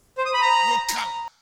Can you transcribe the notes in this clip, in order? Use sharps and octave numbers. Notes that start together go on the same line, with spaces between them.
C5
D#6
B5
A#5